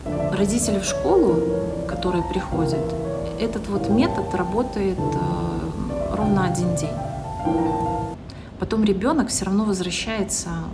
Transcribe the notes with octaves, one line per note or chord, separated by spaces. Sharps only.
F2 D3 A3 E5
D5
E5
D5
E5
C#5
A#4
F2 E3 A3 A#4
C#5
D5
F5
A5
A#5
G5
E2 E3 A#3 F5
E5
C#5
D5
A1 A2 G3 A#3 F5
G5
A5
A5
G5
E2 D3 A3 A5
D5
E5
F5
E1 D2 D3 G5
F5
D5
E5
G5
F5
A5
F5
A#1 A2 E3 A#3 G5
A#5
A5
F5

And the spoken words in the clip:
Родители в школу, которые приходят, этот вот метод работает э, ровно один день. Потом ребенок все равно возвращается